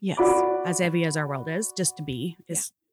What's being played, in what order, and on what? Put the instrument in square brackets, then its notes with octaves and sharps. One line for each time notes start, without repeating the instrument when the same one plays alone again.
[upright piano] F#4 D5 B5 D6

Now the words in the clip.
Yes. As heavy as our world is, just to be is